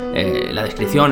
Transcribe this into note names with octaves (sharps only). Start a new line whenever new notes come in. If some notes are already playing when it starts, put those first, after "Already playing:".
Already playing: B3
E4
F#4
B4
A4
A4
G3 B4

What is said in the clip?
eh, la descripción,